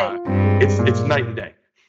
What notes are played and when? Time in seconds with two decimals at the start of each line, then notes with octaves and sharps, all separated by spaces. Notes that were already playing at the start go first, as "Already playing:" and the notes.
0.09 F4
0.27 G2 C4
0.44 G#3
0.62 G#3
0.79 A#2